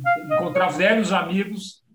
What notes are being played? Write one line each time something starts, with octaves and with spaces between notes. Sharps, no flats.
F5
D#5
C#5